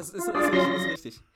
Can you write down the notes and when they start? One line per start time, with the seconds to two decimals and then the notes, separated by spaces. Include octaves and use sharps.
0.19 F4
0.35 D4 F4 G#4 D5
0.53 F#3 C#4 F4 C6 A#6
0.71 A#6